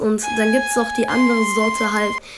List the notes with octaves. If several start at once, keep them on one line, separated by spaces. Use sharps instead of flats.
G#5
C6